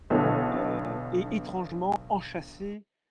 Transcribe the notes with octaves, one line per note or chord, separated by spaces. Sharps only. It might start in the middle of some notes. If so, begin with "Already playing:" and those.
B1 D3 E3 B3 A4 C#5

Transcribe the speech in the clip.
euh, et étrangement enchâssé